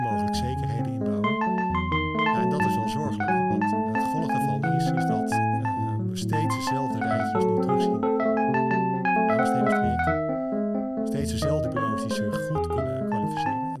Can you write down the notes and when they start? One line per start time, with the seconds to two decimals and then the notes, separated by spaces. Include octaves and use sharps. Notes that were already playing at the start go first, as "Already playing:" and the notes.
Already playing: G#5
0.11 G#3
0.34 E2
0.56 C#3
0.79 C4
1.01 G#3
1.24 A3 C6
1.41 A5
1.47 F#3
1.58 A5
1.69 E2
1.75 C6
1.92 D#3 C6
2.15 A3 C6
2.26 A5
2.37 F#3
2.60 G#2 A5
2.83 A3
3.05 G#2
3.20 F#5
3.28 F#3 G#5
3.51 G#2
3.62 A5
3.73 A3
3.95 C4 A5
4.18 A3
4.29 G#5
4.41 C#3
4.63 E3 F#5
4.86 C4
4.97 F#5
5.09 A3
5.31 A2 G#5
5.54 C4
5.65 A5
5.77 A2
5.99 F#3
6.22 A2
6.33 A5
6.44 C4
6.50 C6
6.67 C4 A5
6.90 A3
7.01 F#5
7.11 G#2 E5
7.20 F#5
7.35 F#3 A4
7.58 C4
7.69 G#4
7.80 A3
8.03 C4 A4
8.20 E5
8.26 A3
8.37 G#5
8.48 C3
8.54 A5
8.71 F#3 A5
8.94 C4
9.05 G#5
9.16 A3
9.30 E5
9.39 C4 F#5
9.61 G#3
9.67 E5
9.72 F#5
9.84 E2
9.99 F#5
10.07 D#3 E5
10.29 C4
10.52 G#3
10.75 C4
10.97 A3
11.20 E2
11.42 D#3 D#5
11.65 C4
11.77 C#5
11.88 A3
12.10 G#3 C5
12.33 D#3 C5
12.55 E2 G#4
12.70 G#4
12.78 C3 E5
13.01 G#3
13.12 A5
13.23 D#3
13.37 G#5
13.46 C4 A5